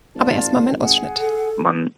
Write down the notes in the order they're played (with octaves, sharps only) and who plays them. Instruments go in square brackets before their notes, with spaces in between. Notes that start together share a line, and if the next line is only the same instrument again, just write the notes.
[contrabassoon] G#1 [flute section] F4 D5 A5
[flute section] G#4 F#5
[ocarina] A4